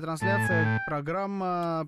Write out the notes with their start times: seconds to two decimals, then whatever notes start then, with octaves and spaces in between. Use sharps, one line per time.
0.21 A2 A5
0.44 G#5
0.51 A2
0.65 G5